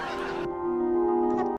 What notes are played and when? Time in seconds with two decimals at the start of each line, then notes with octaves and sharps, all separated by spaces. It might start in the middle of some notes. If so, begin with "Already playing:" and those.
Already playing: C4 F4 F5
0.08 G3
0.23 F3
0.36 D#4
0.50 F3
0.65 B3
0.80 D#4
0.94 G#3
1.08 B3
1.23 D#4
1.37 G3